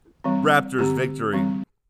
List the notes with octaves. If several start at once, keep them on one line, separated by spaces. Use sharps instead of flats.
E3 G3 C4
D3 A3 C4 G4
E3 G3 C4